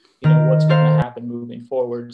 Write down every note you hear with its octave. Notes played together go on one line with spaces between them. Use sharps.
D#3 A#4
A4 A#4 C5 F5